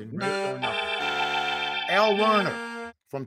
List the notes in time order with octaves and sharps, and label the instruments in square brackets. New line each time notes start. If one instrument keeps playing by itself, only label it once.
[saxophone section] G3 [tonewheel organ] F6
[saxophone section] G#3 A#4 E5 [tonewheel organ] G5 A5
[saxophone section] D2 F5 F#5
A#3